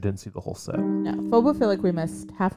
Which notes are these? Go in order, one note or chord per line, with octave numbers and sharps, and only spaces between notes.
G3 D#4